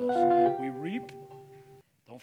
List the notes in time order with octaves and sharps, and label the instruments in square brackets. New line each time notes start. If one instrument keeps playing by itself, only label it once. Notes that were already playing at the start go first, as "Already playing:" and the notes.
Already playing: [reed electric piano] B3 B4
F#5
F4 F5
F4 F5
G4 G5